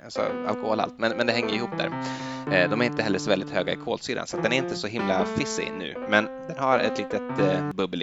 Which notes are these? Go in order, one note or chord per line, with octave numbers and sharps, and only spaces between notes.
C4
B3
C4
B3
A3
G3
E3
C3
C3
D3
F3
E3
F3
G3
G3
A3
B3
C4
B3
C4
B3
C3
D3